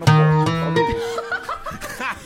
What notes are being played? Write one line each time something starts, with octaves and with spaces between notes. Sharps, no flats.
D#3
E3
A#4